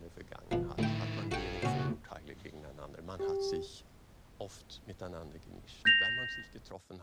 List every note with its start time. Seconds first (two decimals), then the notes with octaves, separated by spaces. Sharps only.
0.51 F#1 B2 F3
0.79 D2 A2 D#3 E4 G5
1.31 A1 F4 F#4 A4 G5
1.62 A#2 C#3 A#3 C#4 F#4 C5
3.20 G4
5.85 G6 A#6 F7